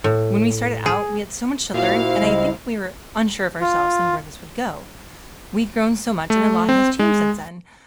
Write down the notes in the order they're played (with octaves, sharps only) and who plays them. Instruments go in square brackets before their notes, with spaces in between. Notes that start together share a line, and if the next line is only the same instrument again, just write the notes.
[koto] A2
G#4
[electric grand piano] A#2 [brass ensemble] E4 C5 [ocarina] F#4 [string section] F5
[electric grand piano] C#2 G3 [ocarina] D#5
[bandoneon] F4
[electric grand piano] A3
C4
G#3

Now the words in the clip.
When we started out, we had so much to learn, and I think we were unsure of ourselves and where this would go. We've grown so much, and a lot has changed since then.